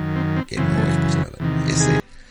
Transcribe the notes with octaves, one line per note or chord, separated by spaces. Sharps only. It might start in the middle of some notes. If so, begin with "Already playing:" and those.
Already playing: F#2 D#3
C4
C4
F#2 C#3 E3 C4
A3
E2 C3 D#3
G#4